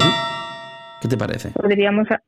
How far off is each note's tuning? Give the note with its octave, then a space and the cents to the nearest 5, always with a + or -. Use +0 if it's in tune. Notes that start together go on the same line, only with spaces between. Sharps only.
E5 +25 A#5 +0 D6 -20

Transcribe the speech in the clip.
él, ¿qué te parece? Podríamos,